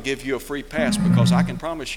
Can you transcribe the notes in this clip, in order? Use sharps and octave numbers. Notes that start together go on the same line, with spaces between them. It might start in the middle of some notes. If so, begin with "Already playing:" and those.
A#3
G#3
F3
B2
F3